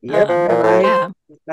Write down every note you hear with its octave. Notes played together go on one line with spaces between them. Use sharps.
G#3
F3
A#2
A2
C5